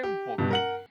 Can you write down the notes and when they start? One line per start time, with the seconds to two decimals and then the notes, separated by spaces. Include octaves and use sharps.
0.03 G4
0.38 G2 B2
0.51 A#4 F#5 F#7